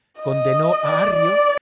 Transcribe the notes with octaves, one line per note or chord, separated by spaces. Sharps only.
D#5
D5
D5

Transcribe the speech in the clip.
condenó a Arrio